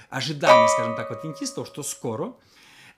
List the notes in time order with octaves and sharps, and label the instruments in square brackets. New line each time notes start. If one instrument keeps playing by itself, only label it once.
[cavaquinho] C#5 D#5 B5 D6